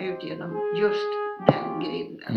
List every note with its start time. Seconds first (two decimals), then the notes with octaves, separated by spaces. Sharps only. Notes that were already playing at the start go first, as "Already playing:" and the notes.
Already playing: C4 D#4 G4
0.08 C5
0.52 G#4
1.38 G#3 C#4 F4 G4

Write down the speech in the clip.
ut genom just den grinden.